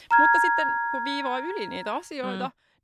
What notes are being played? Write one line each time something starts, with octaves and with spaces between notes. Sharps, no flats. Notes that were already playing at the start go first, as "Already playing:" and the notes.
A#5 F6 G#6